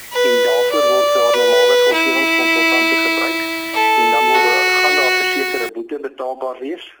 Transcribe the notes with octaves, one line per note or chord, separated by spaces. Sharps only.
B4
D5
B4
E4
A4
F#4